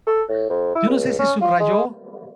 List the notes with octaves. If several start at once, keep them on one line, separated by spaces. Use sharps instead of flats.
A4
A2
F2
E4
C#2
C#4
F4
G#3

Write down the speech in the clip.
Yo no sé si subrayó